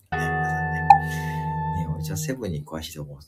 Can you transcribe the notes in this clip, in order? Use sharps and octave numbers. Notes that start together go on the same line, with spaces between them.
E2 D#3 F#4 G#4 A5